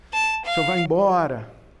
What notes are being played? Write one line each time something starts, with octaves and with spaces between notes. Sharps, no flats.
A5
F5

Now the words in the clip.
O senhor vai embora.